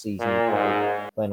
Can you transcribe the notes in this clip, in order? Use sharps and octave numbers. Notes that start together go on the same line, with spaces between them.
A#2
G#2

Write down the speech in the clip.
season he was probably playing